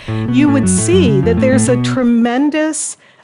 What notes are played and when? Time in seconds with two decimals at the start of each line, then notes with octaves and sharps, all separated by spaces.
0.08 A2 A3
0.28 B2 B3
0.48 A2 A3
0.63 F#2 F#3
0.78 A2 A3
0.92 F#2 F#3
1.08 C#3
1.23 F2 F3
1.37 A2 A3
1.52 A2 A3
1.67 B2 B3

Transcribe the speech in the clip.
you would see that there's a tremendous,